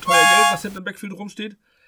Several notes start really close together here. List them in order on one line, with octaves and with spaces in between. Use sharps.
C#6 F5 G#5